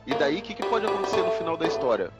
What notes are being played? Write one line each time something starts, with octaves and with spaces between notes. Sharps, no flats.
A#3
G3
G3
G3
A3
A3